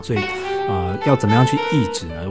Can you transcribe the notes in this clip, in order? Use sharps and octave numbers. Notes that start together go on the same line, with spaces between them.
F#4
G4
A4
A4
A#4